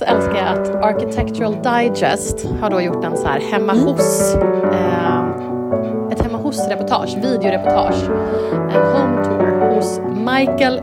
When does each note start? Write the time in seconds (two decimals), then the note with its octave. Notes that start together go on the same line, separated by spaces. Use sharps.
0.09 F#2 B4 D5
0.31 G3
0.51 G3
0.74 G3
0.95 A2 A4 C#5
1.17 A2
1.38 E3
1.61 G3
1.82 G2 G4 B4
2.03 A3
2.25 A3
2.46 B2
2.68 G3 E4 G4
2.90 B2 F#4 A4
3.12 A3 G4 B4
3.34 A3
3.55 A3
3.77 E3
3.98 G3 A4 C#5
4.19 G3
4.41 F#3
4.63 G2
4.85 B2
5.06 B2
5.28 B2
5.50 B2
5.71 A2 C#5 E5
5.93 A3
6.15 A2
6.37 A2
6.57 G3 D5 F#5
6.79 G2
7.01 B2
7.23 G3
7.44 G2 E5 G5
7.66 G2 D5 F#5
7.88 F#2
8.09 A3
8.31 A3
8.52 E3
8.74 G2 B4 D5
8.97 G2
9.17 G2
9.40 F#3
9.61 A3 D5 F#5
9.82 F#3
10.04 B2
10.25 E2
10.47 F#2 C#5 E5